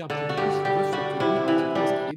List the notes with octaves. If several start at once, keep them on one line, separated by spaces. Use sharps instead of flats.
D3 A4
F#4
G2 G4
G3 G4
G3 F#4
C3 E4
E3
G3 D4